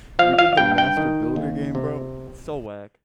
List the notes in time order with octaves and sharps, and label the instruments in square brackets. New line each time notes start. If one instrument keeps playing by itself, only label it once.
[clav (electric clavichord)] F3 F5
F5
G2 G5
G5
D#3
D#2
C3